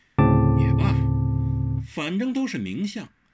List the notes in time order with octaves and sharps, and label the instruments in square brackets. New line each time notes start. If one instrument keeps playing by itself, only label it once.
[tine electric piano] D2 A2 C#3 C4 A5 D6